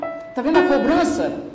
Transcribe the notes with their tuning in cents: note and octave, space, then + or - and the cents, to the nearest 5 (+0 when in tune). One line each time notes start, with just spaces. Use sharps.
E5 +5
F#4 -45